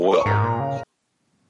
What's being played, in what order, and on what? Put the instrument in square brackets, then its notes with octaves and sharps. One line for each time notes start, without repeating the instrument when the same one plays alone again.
[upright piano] C#6
[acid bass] G#2 [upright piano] A#4 A#5
[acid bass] A#2
C#3